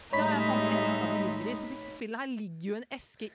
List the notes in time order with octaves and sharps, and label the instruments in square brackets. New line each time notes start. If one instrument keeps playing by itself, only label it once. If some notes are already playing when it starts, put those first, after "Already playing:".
[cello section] A2 G3 E5 [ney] G#3 [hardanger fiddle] D#4 [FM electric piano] C#5 B5 B6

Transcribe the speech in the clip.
'Ja, jeg fant eska de ligger i.' Så disse spillene her ligger jo en eske